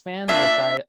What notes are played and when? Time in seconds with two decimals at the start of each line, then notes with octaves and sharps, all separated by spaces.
0.28 A#3 D4 F4 E5